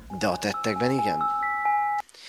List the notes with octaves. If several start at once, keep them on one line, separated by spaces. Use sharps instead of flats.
G#5
G#5
E6
G#5
G#5
E6
B6
G#5